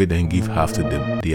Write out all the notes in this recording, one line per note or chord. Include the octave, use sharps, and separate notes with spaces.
A2
A#2 D#5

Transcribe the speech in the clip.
it and give half to the, the